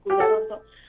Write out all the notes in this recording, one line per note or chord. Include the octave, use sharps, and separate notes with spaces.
G4
A4